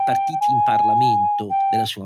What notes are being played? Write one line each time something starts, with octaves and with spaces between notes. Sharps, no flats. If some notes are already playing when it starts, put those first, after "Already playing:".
Already playing: G5
G5
G#5
G5